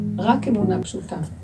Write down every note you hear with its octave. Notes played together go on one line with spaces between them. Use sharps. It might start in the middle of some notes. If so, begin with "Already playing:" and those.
Already playing: A2 E3 G#3
A2 F3 A#3 D#4 F#4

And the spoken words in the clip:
רק אמונה פשוטה.